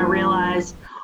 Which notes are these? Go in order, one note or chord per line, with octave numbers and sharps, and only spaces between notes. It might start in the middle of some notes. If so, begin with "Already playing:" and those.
Already playing: G2 F3 A#3 F4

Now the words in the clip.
realized,